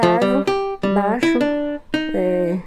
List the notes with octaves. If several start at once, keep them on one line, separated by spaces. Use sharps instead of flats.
F3
G3
G4
G3
E4
D4
D#4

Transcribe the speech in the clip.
alvo, baixo, é,